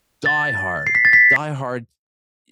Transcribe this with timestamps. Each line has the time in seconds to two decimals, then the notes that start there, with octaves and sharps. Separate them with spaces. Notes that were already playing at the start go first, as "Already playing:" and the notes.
0.26 A6
0.87 C7
0.95 B6
1.05 A6
1.13 B6